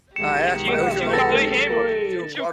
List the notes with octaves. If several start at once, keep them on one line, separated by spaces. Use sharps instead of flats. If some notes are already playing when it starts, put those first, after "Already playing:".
B1 D#3 G#3 G4 C#7 E7
A4 A6 A#6